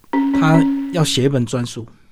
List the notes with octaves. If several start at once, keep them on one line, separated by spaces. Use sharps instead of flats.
C#4
C#4
C#4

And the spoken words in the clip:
他要写一本专书？